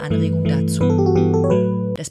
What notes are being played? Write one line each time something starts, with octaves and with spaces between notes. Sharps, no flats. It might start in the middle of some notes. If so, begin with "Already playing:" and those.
Already playing: B4
G2 E3 A3
G2 E3 A3
G2 E3 B3 B4
A4
G4
F#4
G2 E3 B3 G4
A4
C#5
A2 F#3 A3 B4